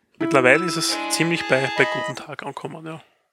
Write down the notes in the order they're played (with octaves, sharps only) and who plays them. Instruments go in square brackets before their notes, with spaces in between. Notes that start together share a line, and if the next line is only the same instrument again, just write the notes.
[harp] E4
E6
[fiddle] G#3 D4
G#4 A5
[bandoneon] D#5 B5